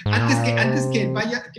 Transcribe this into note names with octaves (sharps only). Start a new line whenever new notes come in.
G#2
A#2
C3